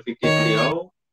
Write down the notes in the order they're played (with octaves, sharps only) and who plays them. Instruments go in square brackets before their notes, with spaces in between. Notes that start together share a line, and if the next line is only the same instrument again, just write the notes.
[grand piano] D#3 [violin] C#5